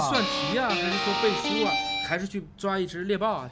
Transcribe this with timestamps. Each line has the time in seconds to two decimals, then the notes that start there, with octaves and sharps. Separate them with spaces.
0.15 D4 C#5
0.70 F3
0.92 G4 A#4
1.44 D4
1.66 G5